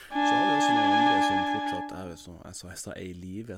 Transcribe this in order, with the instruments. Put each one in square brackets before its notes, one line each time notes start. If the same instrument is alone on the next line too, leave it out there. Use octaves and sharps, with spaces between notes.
[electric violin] D4 G#5